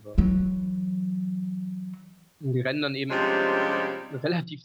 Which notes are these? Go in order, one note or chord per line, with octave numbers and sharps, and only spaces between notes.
E3 F#3
C3 F3 G3 G#3 C#4 D4